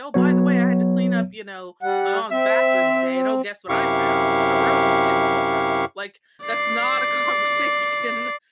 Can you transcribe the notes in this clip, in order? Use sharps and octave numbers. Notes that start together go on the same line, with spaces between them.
F#3 B3 C#5
G3 F#5
C4 E5
F#2 C3 E4 G4 F5 C#6
D5 C7